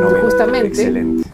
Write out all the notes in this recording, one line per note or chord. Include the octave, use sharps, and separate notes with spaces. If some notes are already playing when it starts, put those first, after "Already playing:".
Already playing: G3 B4
E4
G4
B3
E4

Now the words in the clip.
justamente. Excelente.